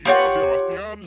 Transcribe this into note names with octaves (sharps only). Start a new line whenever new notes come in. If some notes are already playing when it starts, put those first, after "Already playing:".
F4 G4 C#5 F#5